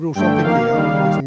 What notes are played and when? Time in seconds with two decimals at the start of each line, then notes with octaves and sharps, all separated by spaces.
0.15 G2 D3 A3 G5
0.43 F2 D#3 A#3 F5
0.73 D#2 D#3 G3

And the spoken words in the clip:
brorsan Piqué, han har ju liksom